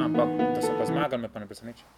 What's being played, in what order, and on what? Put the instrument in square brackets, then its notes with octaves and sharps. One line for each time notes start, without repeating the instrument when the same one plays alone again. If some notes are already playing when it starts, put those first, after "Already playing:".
Already playing: [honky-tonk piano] E3 D#4
B3
B3
A4
E3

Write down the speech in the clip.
ampak da so pa zmagali, me pa ne preseneča.